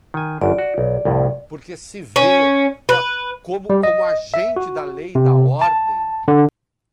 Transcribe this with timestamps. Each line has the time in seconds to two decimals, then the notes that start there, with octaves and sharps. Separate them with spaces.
0.14 D#3 G#5
0.41 G1 F#2 D5
0.59 F#4
0.78 B1
1.05 C2 F2 A2
2.16 C#4
2.89 B4
3.70 G3
3.83 D#5
4.34 E5
4.56 F#4
5.15 C3
5.62 A5
6.28 D3